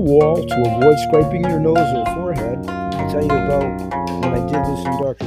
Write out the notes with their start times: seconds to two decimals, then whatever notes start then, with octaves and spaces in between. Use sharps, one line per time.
0.19 A#2 C#5
0.51 F5
0.82 F5
1.14 C#5
1.43 C#4
1.76 F5
2.06 F#2 F4
2.38 D#3
2.68 F4
2.99 D#3
3.30 F4
3.61 D#3
3.91 F2 C#3
4.23 F3
4.53 C#3
4.85 C#3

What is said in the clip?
wall to avoid scraping your nose or forehead. I'll tell you about when I did this in Dr.